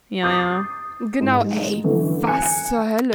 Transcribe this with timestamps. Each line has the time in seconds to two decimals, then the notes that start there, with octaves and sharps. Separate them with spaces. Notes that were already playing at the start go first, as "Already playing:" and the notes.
0.23 D6 D#6 G6 A6 C7
1.21 G#2
1.84 D3 E3 A3
2.27 G#5 F#6 C#7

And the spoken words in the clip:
Ja, ja. Genau, ey, was zur Hölle.